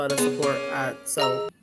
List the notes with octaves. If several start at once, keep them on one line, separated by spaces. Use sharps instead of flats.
C#4
G#3 B3
A#3 C#4
G#4 D#5 A#5 E6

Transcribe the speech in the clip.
of the support. I, so